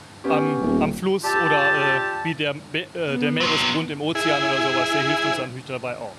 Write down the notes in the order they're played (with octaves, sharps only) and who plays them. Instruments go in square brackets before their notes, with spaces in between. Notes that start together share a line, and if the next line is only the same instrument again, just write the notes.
[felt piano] B3 C#4 G4
[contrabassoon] D#1
[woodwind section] D4 F4 G4 E5 G5 A5
[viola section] B3
[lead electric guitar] C3 F#3
[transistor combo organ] E4 G#4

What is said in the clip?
am, am Fluss oder äh, wie der, äh, der Meeresgrund im Ozean oder sowas. Der hilft uns natürlich dabei auch.